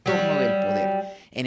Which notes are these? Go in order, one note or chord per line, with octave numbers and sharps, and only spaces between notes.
F#3 G3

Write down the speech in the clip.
torno del poder. En